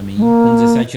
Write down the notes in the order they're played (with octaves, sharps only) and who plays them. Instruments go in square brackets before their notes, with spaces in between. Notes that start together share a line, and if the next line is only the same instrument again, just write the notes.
[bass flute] G#3
A#3